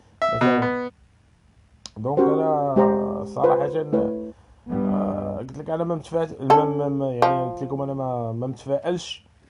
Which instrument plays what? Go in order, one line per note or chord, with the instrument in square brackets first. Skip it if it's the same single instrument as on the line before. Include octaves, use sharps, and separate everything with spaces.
[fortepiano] E5
B2
B3
[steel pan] C#4 F#4 G4 A#4 C5
G#3 G4 C5 A#5
F4 B4 C5
A3 E4 B4 C#5
[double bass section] G2 G3 B3
[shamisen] C#4 A4
F3